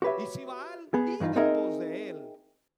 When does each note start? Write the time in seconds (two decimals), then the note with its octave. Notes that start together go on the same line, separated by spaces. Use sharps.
0.02 F#4 G4 B4 C#5 E5
0.94 B3 G#4
1.20 G2 E3 D#4 F4
1.36 C4 D#4 G#4 A#4 D#5 E5